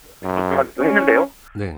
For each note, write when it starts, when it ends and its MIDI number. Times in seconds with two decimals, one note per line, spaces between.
0.23 0.58 42
0.79 1.23 61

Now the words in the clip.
조정하기도 했는데요. 네.